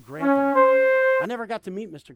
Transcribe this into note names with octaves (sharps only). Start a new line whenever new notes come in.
C#4
C5